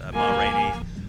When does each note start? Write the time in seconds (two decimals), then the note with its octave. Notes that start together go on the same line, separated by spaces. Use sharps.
0.13 A#3 G#5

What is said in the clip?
uh, Ma Rainey,